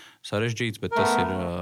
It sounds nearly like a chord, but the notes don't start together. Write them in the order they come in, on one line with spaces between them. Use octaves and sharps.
A#4 A3 B3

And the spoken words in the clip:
sarežģīts, bet tas ir